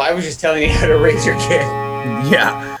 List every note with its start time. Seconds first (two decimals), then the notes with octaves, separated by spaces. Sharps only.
0.63 A#2 G#3 A#3
1.15 C#3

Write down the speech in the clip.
I was just telling you how to raise your kid. Yeah,